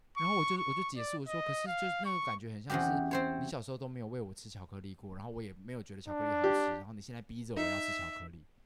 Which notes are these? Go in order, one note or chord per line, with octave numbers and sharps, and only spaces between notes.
C#6
C#6
D5
D#5
F5
C#6
E2 C4 C#4 F#4 G4
C4 C5 C#5
D4
G4
D#4 E5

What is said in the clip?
然后我就我就解释我说，可是就是那个感觉很像是你小时候都没有喂我吃巧克力过，然后我也没有觉得巧克力好吃，然后你现在逼着我要吃巧克力，